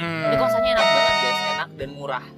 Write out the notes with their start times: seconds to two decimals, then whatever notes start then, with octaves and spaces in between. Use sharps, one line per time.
0.23 E5
0.77 D#5 F#5 A#5